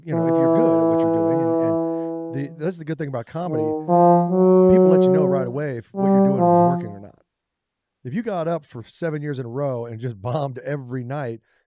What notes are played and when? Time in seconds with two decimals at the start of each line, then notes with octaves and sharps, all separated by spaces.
0.14 E3
3.47 D#3
3.89 F3
4.29 F#3
5.96 G3
6.38 F3